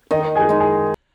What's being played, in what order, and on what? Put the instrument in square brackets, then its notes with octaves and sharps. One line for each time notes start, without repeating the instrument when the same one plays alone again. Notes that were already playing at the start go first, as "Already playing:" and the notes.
[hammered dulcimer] D#3 [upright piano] D#4 D#5
[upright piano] G#4 G#5
[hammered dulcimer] G#3 D#4
[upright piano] G#4 G#5